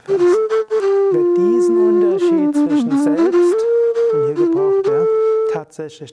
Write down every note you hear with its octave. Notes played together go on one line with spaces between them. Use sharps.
G4
F4
A4
A4
A4
G4
F4
G4
F4
E4
D4
D4
D4
A#3
C#4
D4
E4
G4
F4
A4
A#4
A#4
A4
F4
E4
G4
G4
A4